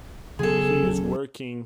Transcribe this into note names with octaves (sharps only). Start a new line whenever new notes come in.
C#3 F#3 B3 G#4 A4
D#1 F#3 C#4